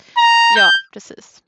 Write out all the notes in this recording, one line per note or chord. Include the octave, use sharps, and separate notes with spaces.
A#5
G6